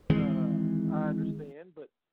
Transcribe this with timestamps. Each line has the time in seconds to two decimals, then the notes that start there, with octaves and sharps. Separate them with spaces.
0.10 D#3 E3 G#3 C4